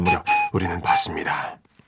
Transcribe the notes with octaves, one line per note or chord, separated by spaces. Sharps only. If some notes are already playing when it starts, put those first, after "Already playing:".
G#5
G#5
G5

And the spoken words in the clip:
무렵 우리는 봤습니다.